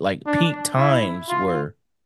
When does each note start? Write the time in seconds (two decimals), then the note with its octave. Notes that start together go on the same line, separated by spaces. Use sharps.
0.27 D4
0.77 E4
1.29 F4